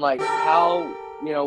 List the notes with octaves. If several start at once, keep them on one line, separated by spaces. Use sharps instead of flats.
G4 A4 A#4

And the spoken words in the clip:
like how you know